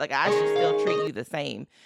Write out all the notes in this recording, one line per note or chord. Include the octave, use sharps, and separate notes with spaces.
D#3 G#3 C#4 D#5
F5
D#5